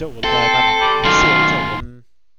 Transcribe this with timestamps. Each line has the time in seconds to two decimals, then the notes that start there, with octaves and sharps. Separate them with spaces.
0.24 C4 A4
0.80 G3
1.05 F#2 D#3 F4